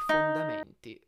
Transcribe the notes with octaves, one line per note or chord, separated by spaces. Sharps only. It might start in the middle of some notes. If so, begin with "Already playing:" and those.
Already playing: D#6
D#4